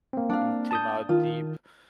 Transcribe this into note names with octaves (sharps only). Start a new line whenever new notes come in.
A#3 C4
D4 F5
A5 D#6 G6
D#3 F4